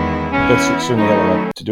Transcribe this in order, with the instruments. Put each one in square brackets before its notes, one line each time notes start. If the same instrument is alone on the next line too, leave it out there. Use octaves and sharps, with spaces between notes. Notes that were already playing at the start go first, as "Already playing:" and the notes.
Already playing: [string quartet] E2 D#3 G#3 B3 E4
[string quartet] E3 B3 E4 [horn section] C#4
[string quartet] D#3 F#3 A3 C#4 E4 [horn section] D#4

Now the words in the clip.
that certainly had a lot to do.